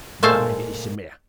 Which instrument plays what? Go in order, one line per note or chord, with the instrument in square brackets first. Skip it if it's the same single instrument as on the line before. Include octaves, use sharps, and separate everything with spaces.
[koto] A#2 G#3 A3 A4 C5 F5